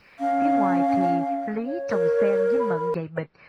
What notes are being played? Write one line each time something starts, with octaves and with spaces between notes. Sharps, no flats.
C#4 F5
C#5
A#4
B5